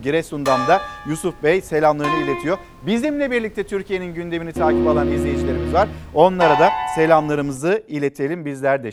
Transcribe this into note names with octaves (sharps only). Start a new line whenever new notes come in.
D5 G#5
F4
D#2 B3 F4 C#5
F#5 G#5 A5 B5 C6 A6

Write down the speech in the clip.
Giresun'dan da Yusuf Bey selamlarını iletiyor. Bizimle birlikte Türkiye'nin gündemini takip alan izleyicilerimiz var. Onlara da selamlarımızı iletelim bizler de.